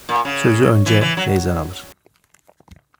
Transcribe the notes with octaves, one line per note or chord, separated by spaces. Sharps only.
A#2
C#3
E3
E3
F#3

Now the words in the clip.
sözü önce neyzen alır.